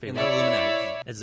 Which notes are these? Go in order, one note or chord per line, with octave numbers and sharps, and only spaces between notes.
E4 C#5 D5 E5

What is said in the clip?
people, the Illuminati. you know. it's